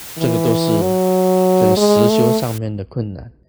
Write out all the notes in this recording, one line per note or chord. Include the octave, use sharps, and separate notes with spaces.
E3
F#3
G#3
A3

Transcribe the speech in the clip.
这个都是这个实修上面的困难。